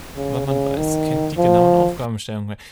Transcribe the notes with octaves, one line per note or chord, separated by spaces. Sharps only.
C#3
C#3
D#3
F3